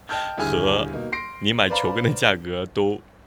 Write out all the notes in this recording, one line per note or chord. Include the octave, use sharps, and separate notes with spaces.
D#5 G5 A5 F6 G6
D#1 D3 E4 G#4 G#5 F6
B2 A#3 D#4
C6 A#6 C7 D7
B4 C5 D5 F5 A#5 B5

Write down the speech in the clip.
和你买球根的价格都